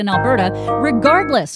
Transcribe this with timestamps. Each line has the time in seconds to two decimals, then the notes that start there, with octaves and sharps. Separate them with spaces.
0.12 G#1 G5 A#5 G6
0.67 D#4 A#4 F5 D6
1.06 E6 G#6 C#7